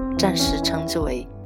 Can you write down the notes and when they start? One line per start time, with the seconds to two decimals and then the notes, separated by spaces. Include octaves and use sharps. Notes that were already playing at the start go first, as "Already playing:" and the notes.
Already playing: C4
0.17 E3
0.40 C#4
0.62 E4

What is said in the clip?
暂时称之为